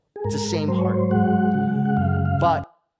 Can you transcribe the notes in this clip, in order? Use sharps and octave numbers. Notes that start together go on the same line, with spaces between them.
G#4
G#2 A#4
F#3 C5
C#5
C5
G#3 F#5
C#3
F#5
F#2 F5
F5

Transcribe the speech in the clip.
It's the same heart. But